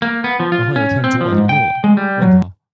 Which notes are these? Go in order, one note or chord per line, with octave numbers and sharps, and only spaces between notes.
A#3
B3
F3
F4
C#4
C4
F3
G#2
G5
G#3
G3
F#3